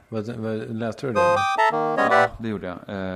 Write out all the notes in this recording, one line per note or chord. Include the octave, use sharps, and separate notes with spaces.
F3 C5 D#6
G5 D6 D#6
A4 E5 A5 A#5
D#3 A#3
G3 G#3 B3 C#4 C#5 D#5
G4 B4 D5 E5 F#5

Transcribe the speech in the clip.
Vad, vad, läste du det eller? Ja, det gjorde jag.